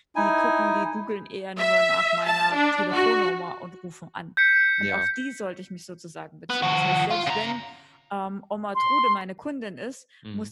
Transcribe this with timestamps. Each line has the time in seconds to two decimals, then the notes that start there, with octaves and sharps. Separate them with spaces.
0.16 D#4 E4 G#5
1.57 E5
2.26 A5
2.55 D4
2.92 F#4
4.37 G6 B6 C#7
6.50 B3
6.63 F3 F#4
7.11 F4
7.27 C#3 A#5
8.75 C6